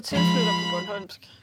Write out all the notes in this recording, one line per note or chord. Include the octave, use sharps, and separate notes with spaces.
F3 G#3 F5 B5